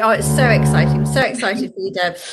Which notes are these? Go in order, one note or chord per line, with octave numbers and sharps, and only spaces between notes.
D2 C#3